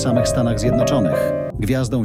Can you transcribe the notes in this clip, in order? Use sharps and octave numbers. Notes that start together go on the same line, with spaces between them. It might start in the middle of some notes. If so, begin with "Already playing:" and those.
Already playing: G#2 D#3 G3 C4 D#4 C5 D5
E5
C#5 D#5
D3 G3 B3 D4 D#5
E5
C#5 D#5
D#5
C5 D5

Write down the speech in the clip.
samych Stanach Zjednoczonych. Gwiazdą